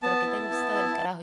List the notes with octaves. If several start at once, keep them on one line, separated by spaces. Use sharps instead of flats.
B3 A5
E4
B3
E4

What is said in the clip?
¿Pero qué te gusta del carajo?